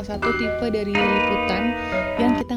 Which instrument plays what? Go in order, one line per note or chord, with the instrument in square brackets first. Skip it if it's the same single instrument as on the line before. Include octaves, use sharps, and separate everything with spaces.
[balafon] F#4 G4 [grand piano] D6 F#6 C7
[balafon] D#5
[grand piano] A#3 F5 [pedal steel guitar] D#4 B4
[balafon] F#3 C#5
[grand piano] G2